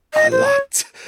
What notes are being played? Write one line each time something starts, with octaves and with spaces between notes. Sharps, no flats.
D#5
C5
C#5